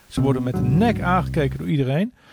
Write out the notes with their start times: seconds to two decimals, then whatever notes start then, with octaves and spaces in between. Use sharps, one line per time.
0.17 B2 C4
0.54 C#2 G#2 D3 F#3
1.01 C2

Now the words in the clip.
Ze worden met de nek aangekeken door iedereen.